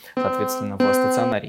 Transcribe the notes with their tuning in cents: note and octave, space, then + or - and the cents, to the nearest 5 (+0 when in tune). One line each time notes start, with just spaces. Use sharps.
C4 -30
C4 -35